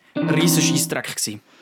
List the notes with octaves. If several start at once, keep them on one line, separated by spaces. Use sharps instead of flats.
E3 C4 D4 D#4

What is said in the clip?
riesen Scheissdreck gewesen.